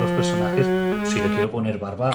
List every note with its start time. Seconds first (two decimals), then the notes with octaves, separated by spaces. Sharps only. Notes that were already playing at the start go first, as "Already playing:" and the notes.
Already playing: F3
0.53 F#3
0.92 G#3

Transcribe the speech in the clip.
los personajes si le quiero poner barba.